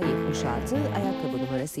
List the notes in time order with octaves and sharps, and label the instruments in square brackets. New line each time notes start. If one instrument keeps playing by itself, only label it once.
[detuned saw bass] F2 [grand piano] E3 A3
[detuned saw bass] C#2
G#2
C4